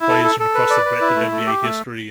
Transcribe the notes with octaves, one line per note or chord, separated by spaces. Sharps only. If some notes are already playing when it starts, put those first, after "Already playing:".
Already playing: E4
A4
A4
A4
B4
D5
B4
E4
A3
A3
G4
A3